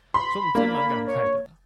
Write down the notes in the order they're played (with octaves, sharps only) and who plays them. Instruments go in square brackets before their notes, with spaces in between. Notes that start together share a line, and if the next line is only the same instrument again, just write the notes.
[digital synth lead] B5 [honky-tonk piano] C6
[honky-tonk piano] A#3 D4
[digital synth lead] C#5